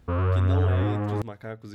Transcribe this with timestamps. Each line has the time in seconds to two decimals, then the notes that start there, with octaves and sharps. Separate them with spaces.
0.08 F2
0.18 F#2
0.83 G#2